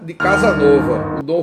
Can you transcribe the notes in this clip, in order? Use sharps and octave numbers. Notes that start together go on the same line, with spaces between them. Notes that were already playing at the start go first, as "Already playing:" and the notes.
D#2 F6
G3
D#3
G1
G1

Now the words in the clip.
de Casanova, o Dom